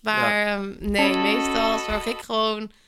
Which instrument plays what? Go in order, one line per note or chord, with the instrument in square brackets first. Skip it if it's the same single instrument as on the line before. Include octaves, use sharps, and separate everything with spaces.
[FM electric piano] C#4 [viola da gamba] F#4 A4 [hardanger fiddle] D#5 B5 [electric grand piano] A5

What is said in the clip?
Maar ehm, nee, meestal zorg ik gewoon